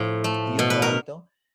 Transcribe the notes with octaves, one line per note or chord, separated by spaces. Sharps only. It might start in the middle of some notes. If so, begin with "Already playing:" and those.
Already playing: A2 F3
A3
B2
B4
A#4